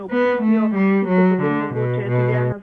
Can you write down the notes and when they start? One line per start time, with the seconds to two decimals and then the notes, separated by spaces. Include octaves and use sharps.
0.10 B3
0.42 A3
0.75 G3
1.08 F#3
1.42 D3
1.75 B2
2.08 B2